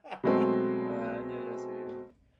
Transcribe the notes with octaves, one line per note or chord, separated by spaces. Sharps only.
B2 F#3 G#3 A3 C4